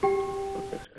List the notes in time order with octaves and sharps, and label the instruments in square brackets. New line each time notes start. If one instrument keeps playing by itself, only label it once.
[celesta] G4 G5